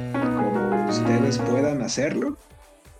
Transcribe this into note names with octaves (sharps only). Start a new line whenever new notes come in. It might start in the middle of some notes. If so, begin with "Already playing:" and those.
Already playing: B2
C#4
B3 D#4
G#4 B4
F#4 A#4
F4 G#4
A#2 D#4 F#4
C#4 F4
B3
A#3 C#4